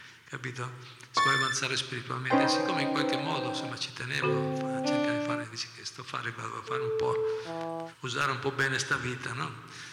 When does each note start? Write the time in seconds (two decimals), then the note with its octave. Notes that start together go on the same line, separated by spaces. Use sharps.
1.17 C#6 A6
2.30 C#4 D#4 B4 C5 G5
4.22 D3 C4 F#4 A4
4.84 D4
6.68 A4
7.46 E3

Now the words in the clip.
capito? Si può avanzare spiritualmente. E siccome in qualche modo, insomma, ci tenevo a cercare di fare, dice che sto fare fare un po' usare un po' bene sta vita, no?